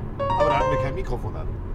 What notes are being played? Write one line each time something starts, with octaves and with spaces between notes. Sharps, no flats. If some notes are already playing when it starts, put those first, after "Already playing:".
C#5
A#5
D5
A#5
C5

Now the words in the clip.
Aber da hatten wir kein Mikrofon an.